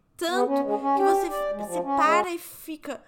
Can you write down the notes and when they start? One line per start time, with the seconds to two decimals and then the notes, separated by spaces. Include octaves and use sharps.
0.30 B3
0.47 C#4
0.64 G#3
0.81 C#4
0.97 G4
1.30 D5
1.52 G#3
1.65 F3
1.83 C#4
2.03 G#3